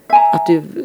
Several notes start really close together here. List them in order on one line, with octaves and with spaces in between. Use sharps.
E5 G#5 A#5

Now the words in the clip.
att du